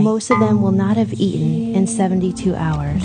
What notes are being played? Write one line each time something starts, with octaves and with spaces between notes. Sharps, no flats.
G#2 B2 A3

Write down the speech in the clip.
Most of them will not have eaten in 72 hours.